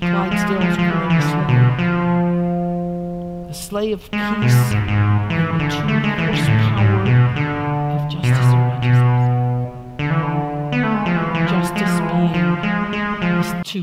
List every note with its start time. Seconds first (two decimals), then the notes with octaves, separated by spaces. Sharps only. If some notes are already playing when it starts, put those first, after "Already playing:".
0.02 F3
0.31 G#3
0.61 F3
0.79 F3
0.90 E3
1.10 E3
1.19 D3
1.49 B2
1.79 F3
4.13 G#3
4.42 B2
4.71 G#2
4.88 G#2
5.30 E3
5.59 D3
5.88 A3
6.04 G#3
6.18 E3
6.33 D3
6.48 A2
6.77 G#2
7.06 B2
7.36 D3
8.23 B2
8.32 C3
8.39 B2
8.82 B2
9.99 D3
10.10 E3
10.22 D3
10.72 B3
10.83 A3
10.94 G#3
11.06 F3
11.17 E3
11.35 E3
11.47 F3
11.76 G#3
11.88 F3
11.99 E3
12.11 F3
12.34 F3
12.63 G#3
12.93 G#3
13.22 F3